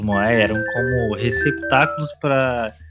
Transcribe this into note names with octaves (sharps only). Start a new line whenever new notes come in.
E4 A6
E4 A6
C5 G6
A6
G4 G6
A6
C5
G4
A6
E4 G6
D5 G6
F6
D5 E6